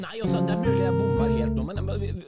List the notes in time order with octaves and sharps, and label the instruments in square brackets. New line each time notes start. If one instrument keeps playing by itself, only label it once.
[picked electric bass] C#3 F#3 [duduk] F3
[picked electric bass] G2 C3 [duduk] A#4
[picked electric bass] C#2 A3
F#1